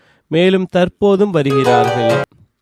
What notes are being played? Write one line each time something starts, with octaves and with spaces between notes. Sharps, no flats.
G#4
G#4 A4 B4 F#5
G4 D5
C#3 F3 C4 C#4